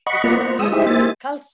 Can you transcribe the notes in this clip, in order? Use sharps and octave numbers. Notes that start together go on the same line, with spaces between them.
D#5 F#5 B5 C#6
A#3 B3 F4 D5 F#5 A#5
C5
G#3 D#6 E6
D#4 E4 G4 G#4 C5 E5
A#3 C5 E5 G#5 A6